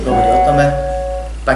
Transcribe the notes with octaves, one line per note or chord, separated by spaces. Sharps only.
C#5 F#5